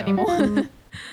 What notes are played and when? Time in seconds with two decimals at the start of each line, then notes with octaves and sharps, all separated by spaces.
0.07 G3
0.18 F#4
0.28 F4
0.38 G#3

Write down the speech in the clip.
anymore.